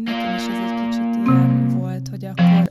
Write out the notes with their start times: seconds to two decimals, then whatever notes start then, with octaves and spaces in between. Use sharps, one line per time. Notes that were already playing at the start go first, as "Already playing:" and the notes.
0.08 A#3 F4
1.26 C3 C4
2.39 F3 C4 F#4